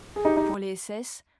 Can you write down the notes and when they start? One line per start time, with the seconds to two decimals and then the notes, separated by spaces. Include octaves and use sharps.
0.16 G#4
0.25 D#4 G4
0.37 D#4